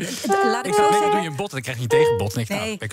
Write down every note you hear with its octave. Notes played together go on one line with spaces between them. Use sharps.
G4
G#4
A#4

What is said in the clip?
laat ik, ik zo dacht, zeggen. doe je een bot en dan krijg je niet tegenbod. Nee, nou,